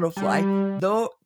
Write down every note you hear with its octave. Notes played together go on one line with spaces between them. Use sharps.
G3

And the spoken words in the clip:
to fly. Though